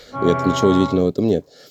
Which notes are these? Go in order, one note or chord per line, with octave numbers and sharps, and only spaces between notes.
E2 C3 C#4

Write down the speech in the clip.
И это ничего удивительного в этом нет.